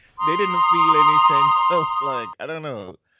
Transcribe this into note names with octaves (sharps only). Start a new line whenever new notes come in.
A#5 C6 D#6